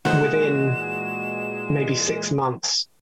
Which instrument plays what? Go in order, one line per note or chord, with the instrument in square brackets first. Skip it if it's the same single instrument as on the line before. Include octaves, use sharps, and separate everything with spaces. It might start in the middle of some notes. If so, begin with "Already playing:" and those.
[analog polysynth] A#2 E3 G#3 [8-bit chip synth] D#3 A3 C5 [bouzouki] F#4 [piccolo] E7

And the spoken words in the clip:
within maybe six months,